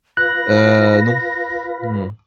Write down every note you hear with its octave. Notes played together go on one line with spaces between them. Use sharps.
F4 B4 F#6 A#6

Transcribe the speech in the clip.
Euh, non. Non.